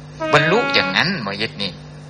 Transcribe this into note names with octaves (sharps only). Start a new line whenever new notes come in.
D#4
C#4